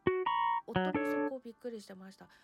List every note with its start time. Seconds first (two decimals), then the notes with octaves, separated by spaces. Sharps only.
0.07 F#4
0.26 A#5 B5 C#6
0.76 F#3
0.95 D4 A4 C#5